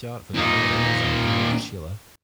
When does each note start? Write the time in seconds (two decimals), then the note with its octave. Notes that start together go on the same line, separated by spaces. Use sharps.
0.34 A#2 D#4